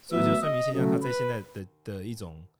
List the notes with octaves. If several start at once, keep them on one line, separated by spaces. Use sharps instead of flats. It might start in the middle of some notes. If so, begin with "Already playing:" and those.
A2 F#3 B3 E5
D#5
C#3 F#3 A3
B4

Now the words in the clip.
所以就是算命现象，它在现在的的一种